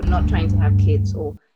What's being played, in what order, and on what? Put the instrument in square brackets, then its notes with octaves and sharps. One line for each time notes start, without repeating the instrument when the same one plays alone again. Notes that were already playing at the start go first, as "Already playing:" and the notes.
[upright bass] D2 G2